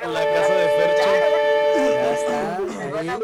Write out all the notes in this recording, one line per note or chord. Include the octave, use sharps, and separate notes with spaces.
A4 D5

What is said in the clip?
ya la, casa de Fercho. Ya está. me van a ahí.